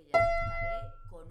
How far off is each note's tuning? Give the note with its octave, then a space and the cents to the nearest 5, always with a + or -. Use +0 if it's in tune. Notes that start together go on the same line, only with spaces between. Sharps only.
E5 +45